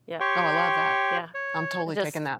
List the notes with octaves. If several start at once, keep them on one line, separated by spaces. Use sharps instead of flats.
G4 C#5 G5 C6 C#6
C#5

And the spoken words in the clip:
Yep. Oh, I love that. Yeah. I'm totally Just taking that.